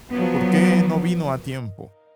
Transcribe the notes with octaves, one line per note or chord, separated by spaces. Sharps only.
F3 F#3 B3